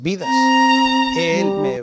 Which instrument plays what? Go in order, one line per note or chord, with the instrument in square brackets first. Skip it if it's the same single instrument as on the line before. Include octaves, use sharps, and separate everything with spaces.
[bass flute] C4 [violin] A#5
[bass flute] G3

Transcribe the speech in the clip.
vidas. Él me